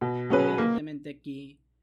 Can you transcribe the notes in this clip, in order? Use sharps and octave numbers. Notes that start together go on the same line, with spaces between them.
B2
F#3 C#4 G#4 B4
A#3